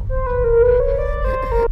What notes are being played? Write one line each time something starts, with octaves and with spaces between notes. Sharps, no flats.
C5
B4
A#4
B4
C#5
D5
C5
A#4